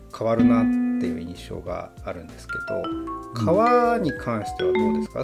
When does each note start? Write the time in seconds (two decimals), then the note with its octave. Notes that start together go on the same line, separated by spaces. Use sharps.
0.39 B3
2.49 F6
2.68 E5
2.84 E4
3.07 C#6
3.40 D#4
3.67 B4
3.87 E5
4.09 G#6
4.42 F#5
4.59 F#4
4.75 A3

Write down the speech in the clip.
変わるなっっていう印象があるんですけど川に関してはどうですか？